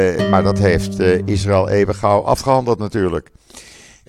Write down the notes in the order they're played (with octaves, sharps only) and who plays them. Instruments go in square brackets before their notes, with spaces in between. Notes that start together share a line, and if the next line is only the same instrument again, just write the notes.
[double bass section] G2 [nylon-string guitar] G3 D#5